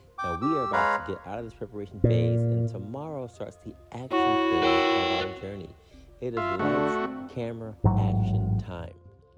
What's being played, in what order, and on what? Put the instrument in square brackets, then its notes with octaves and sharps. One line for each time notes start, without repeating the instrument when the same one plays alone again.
[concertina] G5 D6
G4 E6
G#3 B4 C#5 F5 A#5 B5
[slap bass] A#2
[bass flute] E4 [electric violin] F#4 [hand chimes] C#5 F#5 C#6
[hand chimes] A#4 C#5 E6 [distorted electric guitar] B4 G5
[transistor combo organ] F4 E5
[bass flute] D3 [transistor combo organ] A3 F#4
[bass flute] C4
[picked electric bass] A1 G#2 F#3